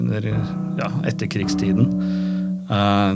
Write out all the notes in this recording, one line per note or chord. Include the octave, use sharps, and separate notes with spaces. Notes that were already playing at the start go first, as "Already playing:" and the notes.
D#3 F#3
F#3 D4